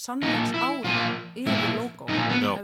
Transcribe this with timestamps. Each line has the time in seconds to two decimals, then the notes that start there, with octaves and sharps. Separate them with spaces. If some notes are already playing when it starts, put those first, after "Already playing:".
0.22 A#2 F3 A#3 D#4
0.54 E4
0.84 A#2 F3 A#3 F4
1.46 A#2 F3 A#3 E4
2.08 A#2 F3 A#3 D#4
2.30 B3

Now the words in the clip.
sannleiks ára yfir logoum ef